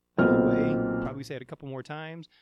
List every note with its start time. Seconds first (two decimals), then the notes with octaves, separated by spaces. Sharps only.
0.18 B1 A#2 B3 C4 F6